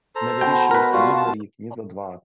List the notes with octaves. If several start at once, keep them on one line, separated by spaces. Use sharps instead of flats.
A4 C5 A#5
B2 G5
A#4 B4
G3 F4 F#4
A5